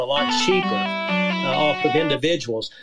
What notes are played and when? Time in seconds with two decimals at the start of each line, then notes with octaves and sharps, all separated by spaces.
0.18 B3 F#4
0.29 A4
0.40 A4
0.51 G4
0.63 G3 F#4
0.86 E4
1.08 F#3 D4
1.30 E4
1.53 F#4
1.98 D4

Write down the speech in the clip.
a lot cheaper uh, off of individuals.